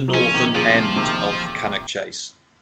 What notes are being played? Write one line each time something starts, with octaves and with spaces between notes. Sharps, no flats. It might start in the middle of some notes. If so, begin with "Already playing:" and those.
F#3
C#3 F3 C#4
C3 D#3
A#2 C#3 F3
C3
C3 D#3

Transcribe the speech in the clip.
northern end of Cannock Chase.